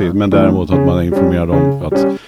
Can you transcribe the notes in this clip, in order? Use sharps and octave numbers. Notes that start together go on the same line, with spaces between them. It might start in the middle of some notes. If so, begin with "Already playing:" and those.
E3 A3 D4
C#3
G3 C#4
C#3
G3 C#4